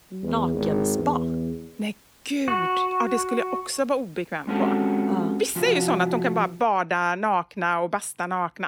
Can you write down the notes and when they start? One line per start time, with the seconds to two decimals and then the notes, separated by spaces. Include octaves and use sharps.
0.23 E2
0.54 G#1
0.98 E2
2.48 F#4
4.47 G#3 C4 C#4 F#4 G4 A4
5.55 C2 F3 F4 F#4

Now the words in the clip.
Nakenspa. Nej, gud. Ja, det skulle jag också vara obekväm på. Ja. Vissa är ju såna att de kan bara bada nakna och basta nakna.